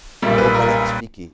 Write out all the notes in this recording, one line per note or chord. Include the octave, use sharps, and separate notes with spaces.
B1 A#2 G3 A#3
B4
A#4